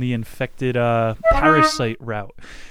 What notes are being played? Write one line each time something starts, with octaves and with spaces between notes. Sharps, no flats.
E5
C#4
D#4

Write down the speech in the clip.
the infected uh, parasite route